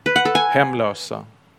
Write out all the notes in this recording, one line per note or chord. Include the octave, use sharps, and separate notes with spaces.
B4
F#5
A4
G#5